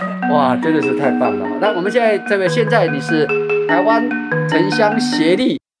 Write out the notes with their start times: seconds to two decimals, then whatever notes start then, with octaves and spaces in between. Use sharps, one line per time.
0.01 F#3
0.22 B3
0.42 B3
0.63 D#4
0.83 G#4
1.04 B3
1.25 G#4
1.45 D4
1.66 A#4
1.85 A#3
2.05 A#3
2.26 A#3
2.47 D#3
2.67 D#3
2.88 A#3
3.09 A#3
3.29 G#4
3.49 G#4
3.69 D4
3.90 D4
4.11 A#3
4.32 D#3
4.52 D4
4.72 A#3
4.92 B3
5.13 D4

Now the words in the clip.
哇，真的是太棒了。那我们现在这位，现在你是台湾城乡协力